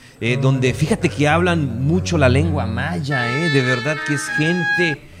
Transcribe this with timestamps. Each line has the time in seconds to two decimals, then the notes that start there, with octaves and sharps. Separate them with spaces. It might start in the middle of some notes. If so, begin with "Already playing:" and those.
0.25 C#3
0.67 G1
1.21 F#2
1.83 F#2
2.17 F#2
3.12 A4
3.64 A4
3.96 D#4
4.28 G#5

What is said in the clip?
eh, donde fíjate que hablan mucho la lengua maya, eh, de verdad que es gente